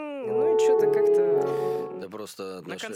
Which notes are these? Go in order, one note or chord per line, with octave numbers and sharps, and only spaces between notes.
B2 G#3 B3 F#4 A4
D3 F#3 A3 E4 G#4
C#3 F#3 C#4 F#4 A4